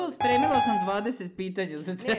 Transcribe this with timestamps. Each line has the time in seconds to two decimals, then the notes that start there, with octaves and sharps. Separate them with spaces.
0.21 G#5
0.32 G#5
0.43 G5
0.54 G#5